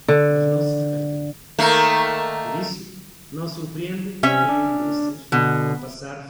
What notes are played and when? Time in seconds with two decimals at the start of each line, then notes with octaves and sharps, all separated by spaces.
0.08 D3
1.59 D#3 A3 A#3
4.23 C3 C#4 E5
4.49 D4
5.32 B2 D3